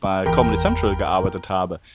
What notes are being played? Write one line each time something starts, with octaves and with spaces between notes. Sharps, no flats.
G1 E2 A#4 G5 B5